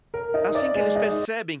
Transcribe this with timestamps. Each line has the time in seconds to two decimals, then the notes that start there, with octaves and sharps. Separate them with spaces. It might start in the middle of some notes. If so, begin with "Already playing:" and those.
0.14 A#4
0.34 D#4
0.55 D5
0.75 G#3
0.95 D#4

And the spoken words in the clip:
Assim que eles percebem